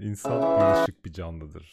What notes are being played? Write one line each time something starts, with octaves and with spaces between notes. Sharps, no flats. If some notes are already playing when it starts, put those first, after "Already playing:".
C#3 E5
E3 E5
E3 D#5
F#5